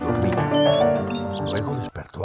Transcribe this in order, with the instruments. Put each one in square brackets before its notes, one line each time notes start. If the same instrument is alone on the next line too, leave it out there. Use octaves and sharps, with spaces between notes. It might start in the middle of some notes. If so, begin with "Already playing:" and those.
Already playing: [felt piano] B3 D4 D5
A#2
F#3
D3 D5
D4 D5
D3 C#5 E5
A#3 D5 F#5
G2
A#3
G2
D3
D4
B3